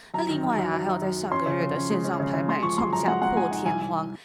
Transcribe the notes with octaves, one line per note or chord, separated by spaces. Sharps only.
F#2 A#5
D#3
F#2
F#2
F#2
F#2
F#2
F#3
C#4 C6
C#3
F2
C#4
G#3
C#4
C#3
C#3
G#3 C6
F3 C#6
G#3 C6
F#2 A#5
G#3 F#5
G#3 F#5
G#3 G#5
D#4 F#5
C2 G#5
C2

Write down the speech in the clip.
那另外啊，还有在上个月的线上拍卖创下破天荒